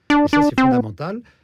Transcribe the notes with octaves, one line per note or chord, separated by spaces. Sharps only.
D4
D4
C4
B3